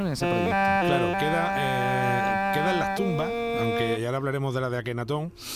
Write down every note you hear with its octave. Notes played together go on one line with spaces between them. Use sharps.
F3
A#3
G3
F3
G3
A#3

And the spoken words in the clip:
En ese proyecto. Claro, queda, eh, quedan las tumbas, aunque ya hablaremos de la de Akenatón,